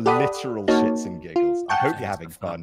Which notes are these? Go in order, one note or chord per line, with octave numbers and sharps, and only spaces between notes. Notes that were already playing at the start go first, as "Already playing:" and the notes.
G4 A4 D5 F#5 B5 D#6
A#3 D#4 F#4 C#5 A5
F4
F#5 G5 A5 C#6 G6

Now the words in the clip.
literal shits and giggles. I hope you're having fun